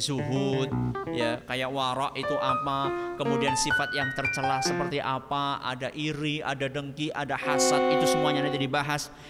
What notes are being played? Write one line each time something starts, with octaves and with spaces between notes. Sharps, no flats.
D3
G3
D3
B1
G4
E3
D#4
D5
D#6
F4
A#3
A5
F#6
A#6
D7
G5
F3
C4 F#4